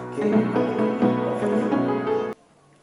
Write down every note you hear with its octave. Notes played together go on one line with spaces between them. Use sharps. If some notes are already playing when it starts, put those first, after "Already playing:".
Already playing: B1 B2
G#3
B1 B2 A3
B3
A3
B1 B2 B3
G#3
A3
B3
B1 B2 C#4
G#4
A4